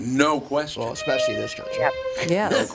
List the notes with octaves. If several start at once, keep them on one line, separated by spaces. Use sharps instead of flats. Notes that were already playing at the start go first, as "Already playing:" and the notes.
D#5
C5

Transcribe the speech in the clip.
No question. Well, especially this country. Yep. Yes.